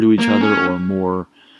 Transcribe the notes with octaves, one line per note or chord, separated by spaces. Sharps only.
A#3
C#4